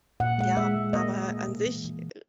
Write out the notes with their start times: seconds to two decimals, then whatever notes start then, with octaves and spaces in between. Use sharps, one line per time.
0.20 A#2 F#5
0.38 G#3 F#5
0.57 G#3 E5
0.76 G#3
0.93 A#3 D#5
1.12 A#3
1.30 A#3
1.48 B2
1.66 E3
1.85 E3